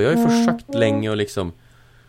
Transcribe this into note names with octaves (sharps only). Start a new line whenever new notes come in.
A#3
C#4